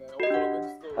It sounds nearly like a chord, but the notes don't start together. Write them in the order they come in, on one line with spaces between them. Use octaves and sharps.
F#4 D#5 G4 D4 F#5